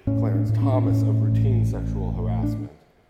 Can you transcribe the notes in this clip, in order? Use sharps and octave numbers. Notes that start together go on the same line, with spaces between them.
A2 C#4
D4
A2
C#4
D4
C#4
A2
A1
A1
A2
D4